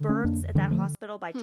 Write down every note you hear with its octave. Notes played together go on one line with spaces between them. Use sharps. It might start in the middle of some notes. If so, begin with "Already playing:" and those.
Already playing: D3
A3 C#4
F2 A#3 D4
D3 E3 G3
F3 A3